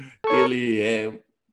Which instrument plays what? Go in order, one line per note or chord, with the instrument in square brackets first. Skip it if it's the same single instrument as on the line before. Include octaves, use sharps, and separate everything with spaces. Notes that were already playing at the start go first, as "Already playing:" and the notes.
[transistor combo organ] A4
C#6
C#5
A#4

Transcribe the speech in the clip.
ele é,